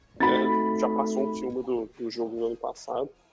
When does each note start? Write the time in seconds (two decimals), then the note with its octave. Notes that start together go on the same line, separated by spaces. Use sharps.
0.20 A3 C4 D#4 F#4 B5 A6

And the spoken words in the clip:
né, já passou um filme do, do jogo do ano passado.